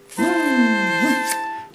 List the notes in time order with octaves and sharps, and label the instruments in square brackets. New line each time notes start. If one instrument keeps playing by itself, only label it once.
[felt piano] E4 [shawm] C5 [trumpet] A5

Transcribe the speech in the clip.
М-м-м.